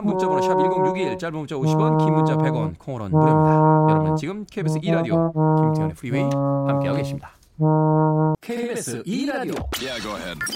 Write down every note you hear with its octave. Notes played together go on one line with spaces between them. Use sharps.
G#3
F#3
D#3
D#3
D#3
E3
E3
D#3
C#3
D#3